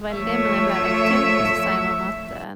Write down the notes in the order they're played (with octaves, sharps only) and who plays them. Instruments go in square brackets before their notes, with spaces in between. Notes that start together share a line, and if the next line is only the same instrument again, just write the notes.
[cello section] F3 A3 C#5 [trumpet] E5